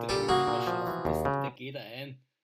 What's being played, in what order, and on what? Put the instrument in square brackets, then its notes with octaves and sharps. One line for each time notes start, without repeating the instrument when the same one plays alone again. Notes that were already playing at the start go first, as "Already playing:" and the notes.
Already playing: [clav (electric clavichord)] A#2
[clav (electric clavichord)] G3 [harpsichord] G4 A4
[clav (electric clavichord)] A#3 [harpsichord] F#4 G#4
[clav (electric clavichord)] A#2
F3
E3
D#2
C#3